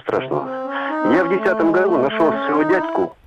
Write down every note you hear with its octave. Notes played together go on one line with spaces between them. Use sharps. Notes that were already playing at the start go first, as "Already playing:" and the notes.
C3
C#3
C4
C#4
D#4
C4
C#4
A3
G#3
A3
A3
C#4
D#4
E4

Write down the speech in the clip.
страшного. Я в десятом году нашел своего дядьку,